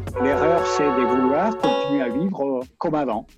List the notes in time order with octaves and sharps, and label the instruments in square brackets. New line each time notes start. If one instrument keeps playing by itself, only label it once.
[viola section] F#4 C#5 [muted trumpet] A4 [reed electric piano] B4 F#5
[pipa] C#4 [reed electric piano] B4